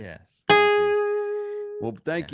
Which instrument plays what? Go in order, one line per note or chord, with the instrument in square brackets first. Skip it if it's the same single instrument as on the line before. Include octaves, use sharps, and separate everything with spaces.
[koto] G#4